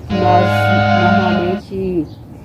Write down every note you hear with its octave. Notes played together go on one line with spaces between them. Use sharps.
G#2 G#3 D5 F5 F#5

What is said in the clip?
que nós normalmente